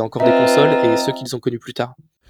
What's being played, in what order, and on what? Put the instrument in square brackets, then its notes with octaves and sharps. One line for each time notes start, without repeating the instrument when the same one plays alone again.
[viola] C4 F4 [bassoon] D#4 [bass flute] B4 [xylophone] E5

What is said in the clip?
encore des consoles et ceux qui les ont connus plus tard.